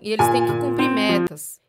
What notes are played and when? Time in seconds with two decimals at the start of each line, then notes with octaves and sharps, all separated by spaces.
0.19 A#2 G#5
0.49 A#2
0.79 C4
1.09 F3